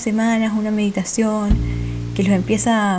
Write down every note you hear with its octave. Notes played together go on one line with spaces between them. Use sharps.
A#1 D4